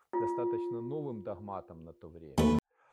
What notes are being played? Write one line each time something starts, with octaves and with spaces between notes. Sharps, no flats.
F4
D#2 A3 B4